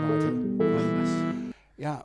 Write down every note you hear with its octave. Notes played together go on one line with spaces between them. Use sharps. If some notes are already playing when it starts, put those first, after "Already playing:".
Already playing: D#3
A4
B2
G3
E3 A4
G3
B2